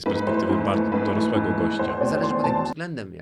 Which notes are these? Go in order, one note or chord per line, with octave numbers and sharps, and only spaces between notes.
G#2 B4
E3 A3 C5
G#2
E3 A3
G#2 B4
E3 A3
G#2
E3 A3
E2 C5
B2 A3 C4 D5
E2 C6
B2 A3 C4 A5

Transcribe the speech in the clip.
z perspektywy bardzo dorosłego gościa? Zależy pod jakim względem